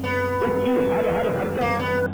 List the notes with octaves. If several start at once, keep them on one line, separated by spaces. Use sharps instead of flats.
B3
A#3
B3